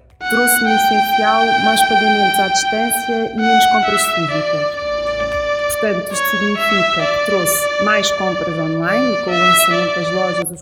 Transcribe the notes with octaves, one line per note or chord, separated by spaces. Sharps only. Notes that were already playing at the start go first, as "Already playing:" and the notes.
F#5
G5
F#5
E5
D5
D5
C#5
E5
D5
D5
E5
D5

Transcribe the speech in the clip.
trouxe no essencial mais pagamentos à distância e menos compras físicas. Portanto, isto significa que trouxe mais compras online e com o encerramento das lojas, os